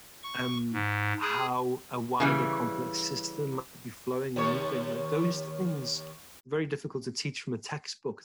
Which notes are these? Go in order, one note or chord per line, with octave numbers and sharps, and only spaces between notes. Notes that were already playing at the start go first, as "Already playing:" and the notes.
C#6
G#2
G#4
C#3 E3 G3
D#2 C#5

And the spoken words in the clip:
um, how a wider complex system might be flowing or moving. Like those things, very difficult to teach from a textbook.